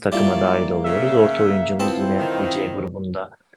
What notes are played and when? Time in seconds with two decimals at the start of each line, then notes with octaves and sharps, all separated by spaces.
0.12 G3 A#3 E4 F4 A4 C#5 D5
0.84 C#3 E5
1.80 B3 C4 E4 F4 A5 B5
2.18 D#3